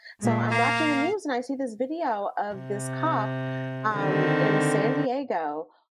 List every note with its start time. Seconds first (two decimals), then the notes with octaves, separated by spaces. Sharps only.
0.22 A#2 G#3
0.52 A#3 F5
2.55 C3
3.96 D3 D#3 C4